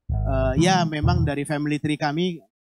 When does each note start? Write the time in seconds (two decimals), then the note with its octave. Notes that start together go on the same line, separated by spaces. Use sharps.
0.10 D1 G#1
0.56 C3 E3 F#3 G#3
1.03 E2 G2 B2 D#3